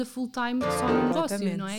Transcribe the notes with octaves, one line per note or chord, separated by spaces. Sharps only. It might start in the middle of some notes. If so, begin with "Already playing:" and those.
F2 D3 F3 B4 D5
D#3 G4 A4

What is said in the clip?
a full time só no negócio, não é?